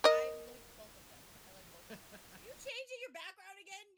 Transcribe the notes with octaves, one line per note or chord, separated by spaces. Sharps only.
A#4 D#5